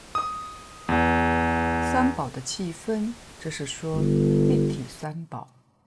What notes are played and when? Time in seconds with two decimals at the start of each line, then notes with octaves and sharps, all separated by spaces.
0.15 D#6
0.89 E2
3.94 G1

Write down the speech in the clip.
三宝的气氛，这是说一体三宝、